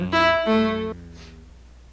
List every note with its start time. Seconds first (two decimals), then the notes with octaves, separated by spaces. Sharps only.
0.13 E4
0.46 A3